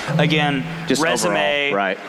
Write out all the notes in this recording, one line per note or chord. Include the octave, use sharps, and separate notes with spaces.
D3 E3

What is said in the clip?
Again, Just resume. overall, right.